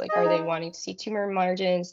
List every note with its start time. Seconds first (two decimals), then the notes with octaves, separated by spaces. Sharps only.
0.09 G#4 D#5
0.25 D#4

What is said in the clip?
Like, are they wanting to see tumor margins?